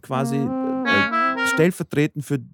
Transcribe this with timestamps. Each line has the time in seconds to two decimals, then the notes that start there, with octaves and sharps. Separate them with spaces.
0.09 A#3
0.48 C4
0.86 A#3 C#4
0.97 G#3
1.07 A#3 E4
1.23 C4
1.37 A#4
1.51 C4